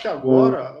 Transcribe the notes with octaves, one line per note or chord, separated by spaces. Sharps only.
C3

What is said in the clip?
que agora